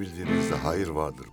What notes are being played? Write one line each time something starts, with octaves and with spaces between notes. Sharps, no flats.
C3 F3 A3 C4
D#2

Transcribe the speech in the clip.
bildiğinizde hayır vardır